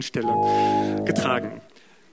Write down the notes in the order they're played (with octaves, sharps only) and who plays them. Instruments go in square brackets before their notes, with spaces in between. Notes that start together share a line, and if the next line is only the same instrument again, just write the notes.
[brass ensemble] G#1 [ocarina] G#5
[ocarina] E5